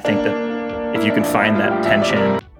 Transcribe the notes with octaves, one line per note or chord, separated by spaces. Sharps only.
A#3 D4
A#3
A#3
A#3
A#3 E4
D4
A#1
D4
A2 E4
F4
G3
G4
F2 E5
D5
C3
A#4